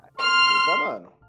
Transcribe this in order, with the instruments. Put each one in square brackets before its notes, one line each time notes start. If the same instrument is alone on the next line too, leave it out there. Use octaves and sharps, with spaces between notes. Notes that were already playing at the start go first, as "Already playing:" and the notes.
[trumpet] C6 [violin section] F6